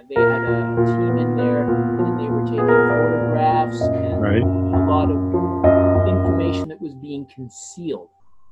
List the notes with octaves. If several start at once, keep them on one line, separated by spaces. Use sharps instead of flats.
A#2 A#4
A#2
A#2
B3
B3
A#2
F3
A#2
B3 G#4
A#4
B4
A#2 D5
A#2
A#2
F#2 D#5
F#2
F#2
F#2
F#2
F3
F#2 D#5
F#2
F#2